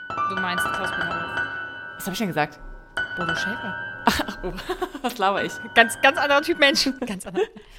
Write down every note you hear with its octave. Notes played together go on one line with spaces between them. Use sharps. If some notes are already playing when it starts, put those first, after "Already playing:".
Already playing: F#6
E6
D6
F#6
F#6
E6
F#6
F#6
G6
F#6
E6
F#6
F#6
E6
F#6
G6
F#6
G6
F#6